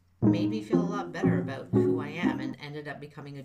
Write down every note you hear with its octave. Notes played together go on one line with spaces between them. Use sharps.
A#2 G#3 D#4
F3 C4 F4
A#2 F3 C4 F#4
A#2 G#3 C#4 F#4
G#3 C4 D#4